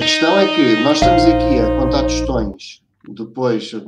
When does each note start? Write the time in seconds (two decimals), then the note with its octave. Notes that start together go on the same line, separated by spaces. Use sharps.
0.02 D#4
1.02 A#1 C5 F5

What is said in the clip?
A questão é que nós estamos aqui a contar tostões depois